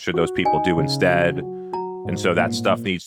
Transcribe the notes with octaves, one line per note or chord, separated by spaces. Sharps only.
F#4
D#4 G#5
C#3
F#3
F#3
F#3 A#5
G#2
A#2
A#2